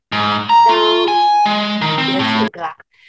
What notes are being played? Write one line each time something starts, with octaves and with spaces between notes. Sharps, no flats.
G#2
A#5
F4
G#5
G#3
D#3
C4
A2